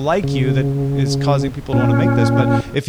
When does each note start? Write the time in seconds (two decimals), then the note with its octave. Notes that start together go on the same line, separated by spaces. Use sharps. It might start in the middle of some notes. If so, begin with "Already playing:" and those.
0.24 C#3
1.73 A#2 C#4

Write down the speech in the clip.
like you that is causing people to want to make this. But if